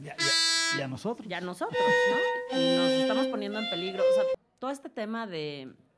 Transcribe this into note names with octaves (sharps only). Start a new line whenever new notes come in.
E4
B4 A#5
C4 G5
F5
C5